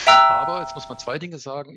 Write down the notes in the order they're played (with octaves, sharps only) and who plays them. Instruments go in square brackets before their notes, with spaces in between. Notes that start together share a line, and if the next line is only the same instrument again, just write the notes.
[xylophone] E5 G5 A#5 E6 F#6